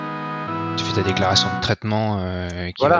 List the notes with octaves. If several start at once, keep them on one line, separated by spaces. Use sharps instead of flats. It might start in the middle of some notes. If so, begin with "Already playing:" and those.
Already playing: D#3 G#3 B3 D#4
G#2 E3 B3 E4
B2 F#3 C#4 F#4